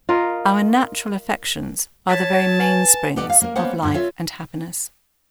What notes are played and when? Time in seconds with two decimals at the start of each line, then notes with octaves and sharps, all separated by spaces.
0.09 F4 A#4 D#5
2.09 C#5 A5 B6
2.59 B4 G#5
3.16 G4 A4 B4 D5 D#5 F#5
3.30 F5
3.42 A#3 A#4
3.56 G3 A#3 B3 C#4 C5 F#5
3.82 D2 G2 G3
3.94 F4 A4 C#5 E5